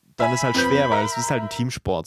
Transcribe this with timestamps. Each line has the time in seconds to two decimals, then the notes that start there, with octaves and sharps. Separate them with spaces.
0.20 E5 G#5 B5
0.54 F2 B4 G6
0.91 A#4 E5